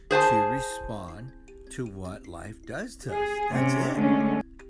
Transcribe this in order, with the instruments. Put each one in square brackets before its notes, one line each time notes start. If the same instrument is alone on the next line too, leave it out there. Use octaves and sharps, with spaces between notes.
[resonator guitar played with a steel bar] G#4 C5 G#5 A5
[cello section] G#4
C3 C#4
D3 G#3 A3 C#4